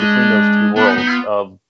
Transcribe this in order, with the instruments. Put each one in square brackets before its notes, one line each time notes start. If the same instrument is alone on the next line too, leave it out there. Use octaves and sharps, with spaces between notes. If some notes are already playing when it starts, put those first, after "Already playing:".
Already playing: [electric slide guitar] G#3 [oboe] D4
[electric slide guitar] B3 [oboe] D4
[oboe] D#4
[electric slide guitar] B3 [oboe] D#4
[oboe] F4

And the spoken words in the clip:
between those two worlds of